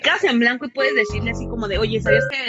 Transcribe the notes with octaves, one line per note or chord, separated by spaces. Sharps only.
G#4
F#1 F4
C2 F3
C#3 C5 C#5